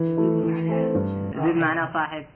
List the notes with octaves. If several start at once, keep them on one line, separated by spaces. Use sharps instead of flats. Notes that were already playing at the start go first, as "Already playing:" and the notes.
Already playing: E3
A3 E4
E3
A3 C4
G2